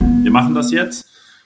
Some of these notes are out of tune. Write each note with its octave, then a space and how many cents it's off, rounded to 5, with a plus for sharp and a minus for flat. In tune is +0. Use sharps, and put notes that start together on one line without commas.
B3 -30